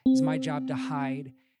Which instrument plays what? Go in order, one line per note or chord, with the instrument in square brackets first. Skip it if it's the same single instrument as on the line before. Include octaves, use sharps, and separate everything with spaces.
[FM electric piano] C4